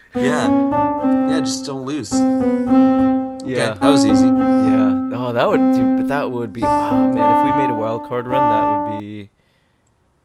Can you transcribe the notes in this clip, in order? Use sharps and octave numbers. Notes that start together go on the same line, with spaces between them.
B3
C#4
D4
C4
C4
B3
C4
C#4
C4
C4
C4
D4
C4
D4
D4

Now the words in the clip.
yeah, yeah. Just don't lose. Okay, Yeah, that was easy. yeah. Oh, that would, dude. But that would be. Oh man, if we made a wild card run, that would be.